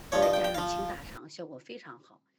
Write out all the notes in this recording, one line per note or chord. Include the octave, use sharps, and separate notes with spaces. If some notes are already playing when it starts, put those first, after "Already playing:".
G2 F3 C#5
D#5
G5
G5
F5
F3